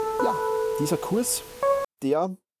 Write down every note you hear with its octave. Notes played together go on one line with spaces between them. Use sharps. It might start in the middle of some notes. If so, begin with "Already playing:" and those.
Already playing: A4
B4
C#5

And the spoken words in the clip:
ja, dieser Kurs, der